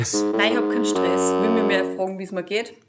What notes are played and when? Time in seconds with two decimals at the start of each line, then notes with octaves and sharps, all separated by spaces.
0.13 G#2
0.33 A2
0.49 A2
0.54 G#2
0.94 F#2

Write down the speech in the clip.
Stress. Nein, ich habe keinen Stress. Will mir mehr fragen, wie es mir geht?